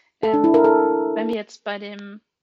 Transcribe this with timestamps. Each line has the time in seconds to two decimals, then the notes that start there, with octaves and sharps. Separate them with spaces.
0.23 A4
0.34 D4
0.44 E4
0.54 A#4
0.64 A4